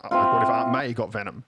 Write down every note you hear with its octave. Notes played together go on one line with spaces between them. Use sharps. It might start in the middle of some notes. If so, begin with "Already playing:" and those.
C4 E4 F4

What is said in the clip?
like what if Aunt May got Venom?